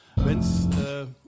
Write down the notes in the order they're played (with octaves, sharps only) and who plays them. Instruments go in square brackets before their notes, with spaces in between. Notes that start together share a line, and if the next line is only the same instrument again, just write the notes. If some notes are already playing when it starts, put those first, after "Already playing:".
[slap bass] F1 C2 G2 A3